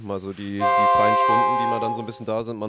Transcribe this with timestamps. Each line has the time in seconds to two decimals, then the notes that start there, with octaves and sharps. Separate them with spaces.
0.61 G4 C5 F5
1.28 G#5